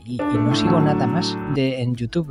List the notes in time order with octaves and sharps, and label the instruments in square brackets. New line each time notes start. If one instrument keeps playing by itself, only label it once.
[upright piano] D4
A3
A2
F#3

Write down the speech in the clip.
Y, no sigo nada más de, en YouTube.